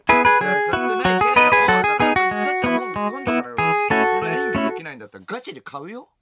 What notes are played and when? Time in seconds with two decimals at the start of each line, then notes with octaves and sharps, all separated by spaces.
0.09 B3 E4 G#4 B4
0.25 G#4 B4
0.41 F#3 G#4
0.73 B3 E4 F#4
1.05 F#3 F#4
1.21 G#4
1.36 B3 D#4 B4 D#5
1.52 G#4 B4
1.68 F#3 F#4 A4
1.84 G#4
2.00 B3 D#4 G#4
2.16 F#4
2.31 G#3
2.64 B3 E4
2.96 G#3
3.27 B3 E4
3.58 E3 G#4
3.90 A3 C#4 E4 F#4 A4
4.22 E3
4.55 A3 C#4 E4